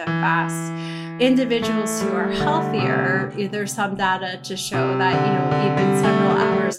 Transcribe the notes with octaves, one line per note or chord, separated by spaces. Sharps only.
E3
A3
G3
D3
C3
C3
D3
D3
G3
A3
G3
A3
G3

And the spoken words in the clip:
a fast. Individuals who are healthier, eh, there's some data to show that, you know, even several hours